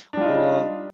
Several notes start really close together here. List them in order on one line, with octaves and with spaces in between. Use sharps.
D4 G3 F4 D#4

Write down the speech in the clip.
og